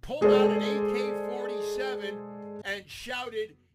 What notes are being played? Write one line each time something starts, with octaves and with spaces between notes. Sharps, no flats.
G#3 G#4 A4 C5 D5